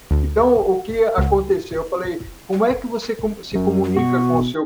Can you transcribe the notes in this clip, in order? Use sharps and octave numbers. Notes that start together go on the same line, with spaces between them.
D2
C#2
F#2
B2 F#4 C#6